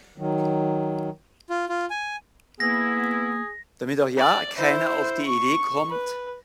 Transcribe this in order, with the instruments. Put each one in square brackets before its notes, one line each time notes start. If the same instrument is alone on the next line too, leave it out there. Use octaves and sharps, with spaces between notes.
[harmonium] D#3 F#3
[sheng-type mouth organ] F4
F4
G#5
[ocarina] A#3 [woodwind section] B3 E4 [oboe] G#4 [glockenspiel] A#6
[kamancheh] D5
E4 C5
C#6
B4